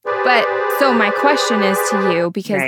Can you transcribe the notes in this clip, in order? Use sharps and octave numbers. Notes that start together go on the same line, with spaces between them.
G4 G#4 B4 C5 D5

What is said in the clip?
but so my question is to you because right.